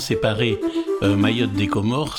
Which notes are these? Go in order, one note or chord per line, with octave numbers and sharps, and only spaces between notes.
A4
C5
A4
G4
E4
E4
G4
D4
C4
C4
D4